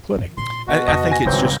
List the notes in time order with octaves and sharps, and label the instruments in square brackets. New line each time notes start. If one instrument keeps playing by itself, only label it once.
[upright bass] D#3 F3
[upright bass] A#2 [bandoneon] C6
[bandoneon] B2 F#4 [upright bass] F#3
[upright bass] F2 C#3 [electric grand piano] D#5 A5
[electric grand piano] G#5 A#6
[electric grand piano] G#1 C#2 G6 [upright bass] C#3 G3 [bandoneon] E3 F#3 C4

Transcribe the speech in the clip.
Clinic? I, I think it's just